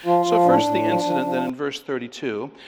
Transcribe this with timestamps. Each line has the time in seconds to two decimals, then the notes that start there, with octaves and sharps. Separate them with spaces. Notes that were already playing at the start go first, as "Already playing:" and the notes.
0.05 F3 F4
0.26 F3
0.45 A2 D4
0.65 A2
0.84 F3
1.04 F3
1.23 F3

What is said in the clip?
So, first, the incident, then in verse 32